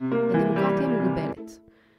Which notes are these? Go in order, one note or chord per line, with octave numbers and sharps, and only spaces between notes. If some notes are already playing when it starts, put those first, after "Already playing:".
Already playing: C3
A#3
E3
G3
G3
C3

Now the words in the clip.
לדמוקרטיה מוגבלת.